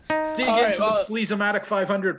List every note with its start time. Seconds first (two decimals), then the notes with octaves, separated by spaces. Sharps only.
0.10 D#4